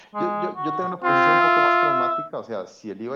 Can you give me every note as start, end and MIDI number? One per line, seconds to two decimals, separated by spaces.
0.15 0.48 56
0.56 0.89 66
1.04 1.38 60
1.04 2.11 65
1.40 2.27 76